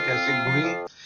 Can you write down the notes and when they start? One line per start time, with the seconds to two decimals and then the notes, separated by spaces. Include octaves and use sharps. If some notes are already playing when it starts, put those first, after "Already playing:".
Already playing: F2 F4
0.09 C4
0.27 C3
0.45 F3
0.62 F2